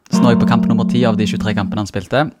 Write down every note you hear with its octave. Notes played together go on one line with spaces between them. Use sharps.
F#3 A3 A#4 A#5 C6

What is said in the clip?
Så nå er jeg på kamp nummer 10 av de 23 kampene han spilte.